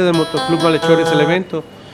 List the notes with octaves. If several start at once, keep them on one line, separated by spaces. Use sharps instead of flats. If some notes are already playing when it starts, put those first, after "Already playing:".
E4
C4
E4
E3
E3